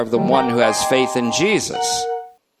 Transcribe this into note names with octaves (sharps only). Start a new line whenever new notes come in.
D#3 F#3 G3 A3
A#4 F#5 G5 A#5 D6
D#5 G5 G#5 A#5 C6 D6
A#4 F#5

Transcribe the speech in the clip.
of the one who has faith in Jesus